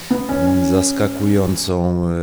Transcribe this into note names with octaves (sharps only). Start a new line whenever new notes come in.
B3
C#4
C#4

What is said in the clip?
zaskakującą